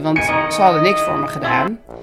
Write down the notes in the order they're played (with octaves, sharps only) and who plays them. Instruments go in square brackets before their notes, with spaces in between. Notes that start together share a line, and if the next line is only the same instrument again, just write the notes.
[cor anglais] G#5 [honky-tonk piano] C#7
[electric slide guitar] D#3 D#4 [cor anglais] D#5
[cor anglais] C4 [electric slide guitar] E4 F4 A4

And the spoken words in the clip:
Want ze hadden niks voor me gedaan.